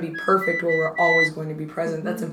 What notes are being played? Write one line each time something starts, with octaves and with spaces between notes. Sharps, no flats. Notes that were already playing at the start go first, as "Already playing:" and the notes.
G#6
B6
B6
B6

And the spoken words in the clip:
be perfect or we're always going to be present. That's Mm-hmm.